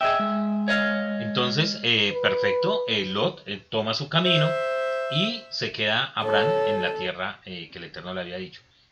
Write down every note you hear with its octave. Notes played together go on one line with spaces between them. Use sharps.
G#4 D#5 E5 G5
G#3
C#5 D#5 F5
B4
C5 E5
A4 C#5